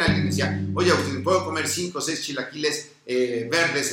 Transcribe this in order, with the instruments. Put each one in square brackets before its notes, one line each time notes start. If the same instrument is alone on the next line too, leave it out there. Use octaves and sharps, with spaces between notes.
[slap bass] G2 D#3 F#3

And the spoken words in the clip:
Alguien me decía, oye Agustín, ¿puedo comer 5 o 6 chilaquiles eh, verdes?